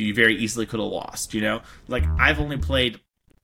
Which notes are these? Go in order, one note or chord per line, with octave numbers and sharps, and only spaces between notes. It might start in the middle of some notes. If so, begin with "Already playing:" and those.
D#2
D2
D3
D#2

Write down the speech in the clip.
You very easily could have lost, you know? Like I've only played